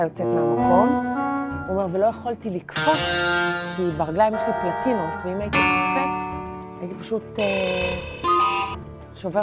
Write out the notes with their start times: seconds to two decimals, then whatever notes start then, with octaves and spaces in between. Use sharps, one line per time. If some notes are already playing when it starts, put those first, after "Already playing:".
0.16 A#2
0.57 B3
1.01 B3
1.15 C#4
2.77 D#3
2.95 F3
4.33 G#3 G4 A#4 E5 F5
5.53 F#3 D4
7.39 B4 C5
8.24 F4 C6 D#6
8.40 G5 B5